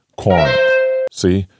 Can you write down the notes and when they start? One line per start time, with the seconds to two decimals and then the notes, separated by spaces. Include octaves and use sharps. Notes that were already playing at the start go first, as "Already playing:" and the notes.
0.30 A#4
0.37 E5
0.45 C5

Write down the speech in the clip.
Corinth. See?